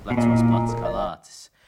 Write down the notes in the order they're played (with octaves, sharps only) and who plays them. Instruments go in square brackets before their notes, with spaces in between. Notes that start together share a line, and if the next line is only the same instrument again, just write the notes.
[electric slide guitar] B2
[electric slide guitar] A#2 [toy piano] D#5
[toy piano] E4
A#5
A#4
D#5